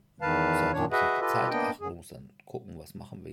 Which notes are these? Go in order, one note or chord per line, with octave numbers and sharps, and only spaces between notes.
E2 D#3 B4 F5 A5
F#2 A#2 D#3 D4 C#5
F#4 G#4 B4 D#5 E5 F#5
F4 G4 A4 B4 D#5
A#3 B3 D4 D#5 G5
F#2 G#4